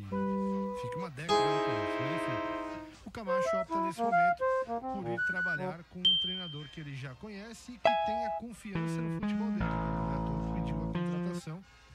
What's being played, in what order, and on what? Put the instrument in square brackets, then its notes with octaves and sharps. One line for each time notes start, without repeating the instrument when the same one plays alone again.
[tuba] G3 [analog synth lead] B4
[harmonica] D#4 E4 C5 [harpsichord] G#4
[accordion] C5
E5
E4
A#3
F5
C5
A#3
C4
A#2
F#6
F#6
F#3
[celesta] G7
[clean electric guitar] E5 G#5
[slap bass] E3
G#3
A1
F3